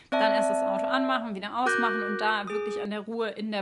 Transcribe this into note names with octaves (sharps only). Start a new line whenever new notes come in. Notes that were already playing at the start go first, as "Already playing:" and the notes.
C4 D5 E5 A5
F#4 A#4 D6 F#6 G6 A#6
G#4 D#6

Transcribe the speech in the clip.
dann erst das Auto anmachen, wieder ausmachen und da wirklich an der Ruhe in der